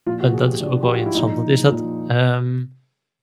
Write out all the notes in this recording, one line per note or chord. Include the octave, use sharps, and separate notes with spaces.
A#2 F3 F4
F#4
G#4
F#4
G4
A#2 F3 D4
G4
F#4
F4
E4
A#2 F3 D#4
A#2 F3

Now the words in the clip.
Dat, dat is ook wel interessant. Want is dat... ehm,